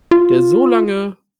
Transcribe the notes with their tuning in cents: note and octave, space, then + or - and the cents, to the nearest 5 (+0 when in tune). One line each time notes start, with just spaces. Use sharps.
F4 +0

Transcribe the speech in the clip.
der so lange